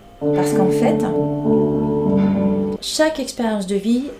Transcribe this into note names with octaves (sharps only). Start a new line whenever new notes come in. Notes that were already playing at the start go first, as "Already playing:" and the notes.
D3
A3
A3
D3
D2
A3
G2
G3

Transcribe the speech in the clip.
parce qu'en fait, chaque expérience de vie